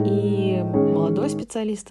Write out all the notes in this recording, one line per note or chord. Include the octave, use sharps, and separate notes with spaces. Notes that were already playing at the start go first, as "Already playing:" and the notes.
Already playing: A2 G#3 D#4
D#3 G#3 C#4 G#4 C#5